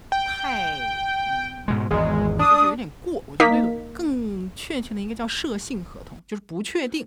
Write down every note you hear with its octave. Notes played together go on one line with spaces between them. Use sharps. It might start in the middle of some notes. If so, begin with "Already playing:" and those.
G5
G#2 B2 G#3
G#1 E2 G#3
D4 D#6
A#3 D#4 B6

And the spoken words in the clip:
太嗯，就是有点过。我觉得对赌更确切的应该叫涉性合同，就是不确定。